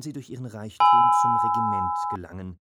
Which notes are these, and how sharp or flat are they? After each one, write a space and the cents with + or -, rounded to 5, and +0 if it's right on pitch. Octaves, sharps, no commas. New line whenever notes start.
G#5 +0 B5 +35 E6 +0